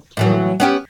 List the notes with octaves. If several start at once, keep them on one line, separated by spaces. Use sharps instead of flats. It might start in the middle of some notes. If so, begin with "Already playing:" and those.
A2 E3 F#3
B3 C#4 G4